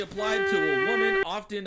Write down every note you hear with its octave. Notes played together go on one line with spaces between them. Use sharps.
G4